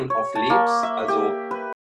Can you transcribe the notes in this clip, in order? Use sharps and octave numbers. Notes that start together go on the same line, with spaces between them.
C#5
A5
A#3
E5
G4
B4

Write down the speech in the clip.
und oft lebst? Also